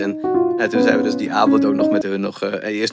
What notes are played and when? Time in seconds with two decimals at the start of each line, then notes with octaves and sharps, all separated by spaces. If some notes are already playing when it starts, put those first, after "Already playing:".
Already playing: D#4
0.24 F#4
0.34 F4
0.75 B3
0.80 C#4
1.46 C#4
1.79 D#4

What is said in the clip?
En nou, toen zijn we dus die avond ook nog met hun nog, eh, en eerst